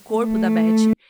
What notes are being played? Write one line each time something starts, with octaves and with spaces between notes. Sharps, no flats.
A3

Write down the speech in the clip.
corpo da Beth